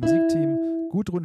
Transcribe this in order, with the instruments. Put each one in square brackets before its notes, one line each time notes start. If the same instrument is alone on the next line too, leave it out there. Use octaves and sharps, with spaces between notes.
[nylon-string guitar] E4